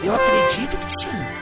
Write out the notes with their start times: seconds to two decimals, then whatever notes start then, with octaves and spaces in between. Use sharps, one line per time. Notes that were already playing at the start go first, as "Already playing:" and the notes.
0.18 C5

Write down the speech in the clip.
Eu acredito que sim.